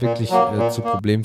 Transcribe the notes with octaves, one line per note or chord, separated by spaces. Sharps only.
A#2
F#3 A#3
A#2
A#3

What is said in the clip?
wirklich äh, zu Problemen